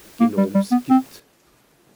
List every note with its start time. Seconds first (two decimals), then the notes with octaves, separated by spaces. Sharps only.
0.20 A#3
0.38 G3
0.55 G3
0.71 B3
0.90 C4